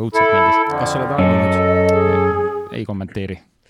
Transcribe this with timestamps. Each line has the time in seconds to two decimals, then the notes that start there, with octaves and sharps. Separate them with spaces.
0.14 E4 A4
0.67 F2 D3
1.18 F#2 C#4 A4 D#5
1.93 G#4